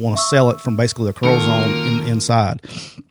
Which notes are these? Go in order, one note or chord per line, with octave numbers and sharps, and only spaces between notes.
E5 C#6 E6
F#2 D#3 A#3 F4 A4 A#4 C#7